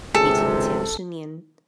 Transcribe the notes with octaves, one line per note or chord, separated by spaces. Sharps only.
G#1 C#2 C3 G#4 A4